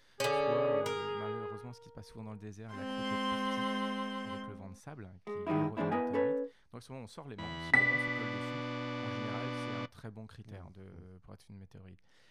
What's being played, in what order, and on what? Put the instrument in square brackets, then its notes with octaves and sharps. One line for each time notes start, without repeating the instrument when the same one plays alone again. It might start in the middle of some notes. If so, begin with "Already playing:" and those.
[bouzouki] D3 C#4 [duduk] G#4
[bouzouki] A#4
[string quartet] G#3 C4 C6 G6
[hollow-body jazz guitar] G#3
D#3 G3 G#3 D#4 E4
G#2 E3 G#3 C4 D4 E4
B3 E4 A#4 B4 D#5 G#5
C#4 A4 B4 C#5
[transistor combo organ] E2 B5
[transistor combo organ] B2 D4 [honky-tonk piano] B6